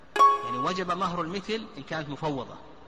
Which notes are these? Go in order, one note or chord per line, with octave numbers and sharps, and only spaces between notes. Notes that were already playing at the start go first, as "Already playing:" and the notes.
G#4 C#6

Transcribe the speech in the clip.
يعني وجب مهر المثل إن كانت مفوضة